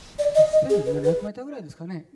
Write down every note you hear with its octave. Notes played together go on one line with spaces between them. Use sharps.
D5
D#5
D#5
G#4
B4
B4